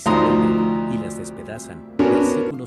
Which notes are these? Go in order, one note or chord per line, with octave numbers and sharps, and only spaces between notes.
D2 D#3 F3 A#5 C6 D#6
B3 C#4 D4 F#4 A#4